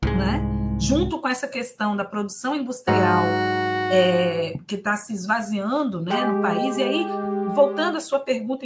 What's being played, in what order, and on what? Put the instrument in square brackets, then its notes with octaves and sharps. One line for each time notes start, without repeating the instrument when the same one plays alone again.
[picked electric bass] C2 G#2 G#3
[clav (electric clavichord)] G#2 F#3 D#4 [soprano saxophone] F#4
[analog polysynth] G#3 G4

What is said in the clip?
né? Junto com essa questão da produção industrial é, que está se esvaziando né, no país. E aí, voltando à sua pergunta